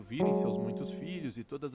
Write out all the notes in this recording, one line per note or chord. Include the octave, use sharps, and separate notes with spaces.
F#3 G#3